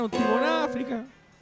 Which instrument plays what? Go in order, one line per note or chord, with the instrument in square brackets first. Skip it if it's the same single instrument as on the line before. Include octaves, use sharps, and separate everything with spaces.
[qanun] B3 C5 C#5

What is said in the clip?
a un tipo en África.